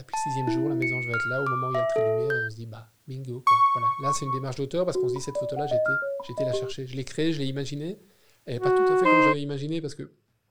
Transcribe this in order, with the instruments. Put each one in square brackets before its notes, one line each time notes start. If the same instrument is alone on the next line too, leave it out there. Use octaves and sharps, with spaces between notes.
[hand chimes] A5
E4
C#7
F6
D6
E5
A4
G6
[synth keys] C#6
[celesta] F#4
B5
D5
F#5
D#5
F6
C#5
B5
D#5
G4
[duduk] F#4
[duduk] D#4 [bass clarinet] C5